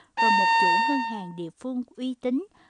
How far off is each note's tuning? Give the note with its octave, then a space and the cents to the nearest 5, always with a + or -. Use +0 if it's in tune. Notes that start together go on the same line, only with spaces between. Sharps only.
A#5 -35